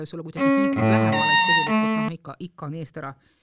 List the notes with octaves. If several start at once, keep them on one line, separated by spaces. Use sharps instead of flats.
C#4
A2
A#5
A3